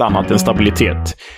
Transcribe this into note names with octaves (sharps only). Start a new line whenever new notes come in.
F#2
F#3
E2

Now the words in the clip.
annat än stabilitet.